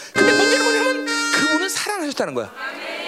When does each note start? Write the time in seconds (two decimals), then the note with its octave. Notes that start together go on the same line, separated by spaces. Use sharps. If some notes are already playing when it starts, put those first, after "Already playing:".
0.16 D4 G#4 C5 D#5
1.07 A#4